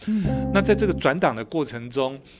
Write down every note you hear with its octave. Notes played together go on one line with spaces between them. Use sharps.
C#2 G3 C4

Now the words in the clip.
嗯，那在这个转档的过程中。